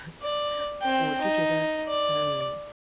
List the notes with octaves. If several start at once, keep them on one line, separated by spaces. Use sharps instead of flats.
D5
C4 G5
D#4
D5